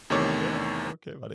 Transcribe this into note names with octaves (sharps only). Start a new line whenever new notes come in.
E2 C3 D#3 A3 C#5 D6